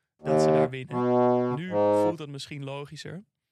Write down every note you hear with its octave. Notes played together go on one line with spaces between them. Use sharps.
D#2
B2
G#2